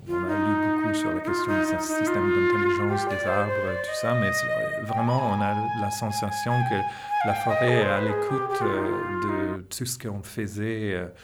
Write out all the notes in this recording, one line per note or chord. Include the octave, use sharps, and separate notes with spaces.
F4
D#4
D#4
F4
D#4
D#4
D#4
F4
G4
D5
C5
C5
D5
D#5
G5
G#5
B5
G#5
G#5
G#5
G#5
G5
G#5
G#5
F5
G5
D#5
G#4
C5
B4
G#4
G4
G4
F4
D#4
F4
D#4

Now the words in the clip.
on a lu beaucoup sur la question des systèmes d'intelligence des arbres, tout ça, mais vraiment on a la sensation que la forêt est à l'écoute euh, de tout ce qu'on faisait euh,